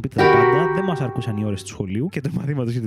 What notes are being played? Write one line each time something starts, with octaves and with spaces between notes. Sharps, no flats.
F#4 G4 A#4 B5